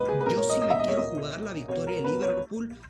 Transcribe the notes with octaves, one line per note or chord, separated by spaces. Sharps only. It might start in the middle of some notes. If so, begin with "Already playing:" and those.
Already playing: A#2 B4 D#5
G#4
B4
A#2 A#4
C#5
D#5
D#5
E5
D#5
C#5
A#2 D#5
B2 C#5
A#4
B4
C#5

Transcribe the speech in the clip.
yo sí me quiero jugar la victoria de Liverpool.